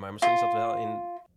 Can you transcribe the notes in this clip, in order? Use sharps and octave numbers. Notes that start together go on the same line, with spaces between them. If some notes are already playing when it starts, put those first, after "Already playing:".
F4